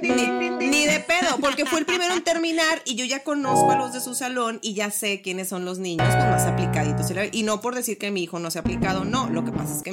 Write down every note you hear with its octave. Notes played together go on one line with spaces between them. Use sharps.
B3
B2 D#3 F#3 G#5
B1 F#5
A#1 G2 A#3
D1 E3 C#4
C3 A#3 C4
D3 D#3 G#3